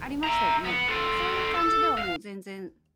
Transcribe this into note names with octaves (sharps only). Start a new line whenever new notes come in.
E5 A#5
B3
A4 C5
A4
F5